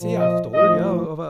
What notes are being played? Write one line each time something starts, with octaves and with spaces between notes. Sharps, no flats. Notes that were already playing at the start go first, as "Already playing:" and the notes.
Already playing: A#2 F3
D#5
A2 F3 D#5